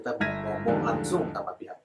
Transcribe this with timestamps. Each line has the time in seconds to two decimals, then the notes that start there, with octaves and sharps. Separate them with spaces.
0.20 G1 E5 F6 G#6 A#6 D#7
0.68 E2 G#2 D3 F3 G3 A3